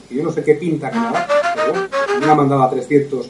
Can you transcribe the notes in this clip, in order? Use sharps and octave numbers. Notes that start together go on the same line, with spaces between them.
A#3
F5
D5
F5
D#5
G4
C#5
G#4
D#4